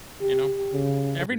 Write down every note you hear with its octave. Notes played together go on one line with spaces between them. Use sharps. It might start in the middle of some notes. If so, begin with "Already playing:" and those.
G4
C#3